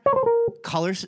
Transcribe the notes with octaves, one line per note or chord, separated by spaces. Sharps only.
C#5
C5
A#4